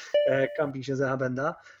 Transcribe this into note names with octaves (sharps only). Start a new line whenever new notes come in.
D5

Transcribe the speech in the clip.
E, camping się Zahabenda